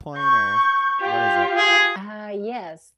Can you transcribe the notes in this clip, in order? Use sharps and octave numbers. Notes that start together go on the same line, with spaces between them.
C#6 G6
F4 G4
G#4